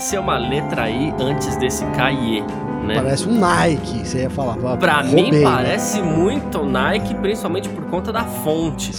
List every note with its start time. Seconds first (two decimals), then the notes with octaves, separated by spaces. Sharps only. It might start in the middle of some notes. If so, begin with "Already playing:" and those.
Already playing: C4 G5
0.10 D2 F5
0.27 G#3 G5
0.44 D3 G5
0.61 C4 F5
0.78 D2 G5
0.96 G#3
1.12 D3 G#4
1.30 C4 G4
1.47 D2 G#4
1.64 G#3
1.81 D3 D#5
1.99 C4
2.15 D2
2.34 G#3
2.50 D3
2.68 B3
2.84 G2
3.02 G#3
3.19 F3
3.35 B3 F5
3.53 G2
3.70 G#3
3.87 F3
4.05 B3
4.22 G2
4.39 G#3
4.57 F3
4.73 B3 F5
4.91 G2 D5
5.08 G#3 D5
5.19 C5
5.25 F3
5.42 G#2 D#5
5.58 G#2 F5
5.76 B3 G5
5.93 G3 D#5
6.10 G#2
6.28 G#2
6.44 B3
6.61 G3
6.79 G#2 F5
6.96 G#2
7.13 B3
7.31 G3
7.48 G#2
7.65 G#2
7.83 B3
8.00 G3
8.16 B2 D#5
8.34 B2
8.51 C4
8.68 G3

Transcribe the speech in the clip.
ser uma letra I antes desse K e E, né? Parece um Nike, você ia falar. Pra roubei, mim né? parece né? muito Nike, principalmente por conta da fonte, né?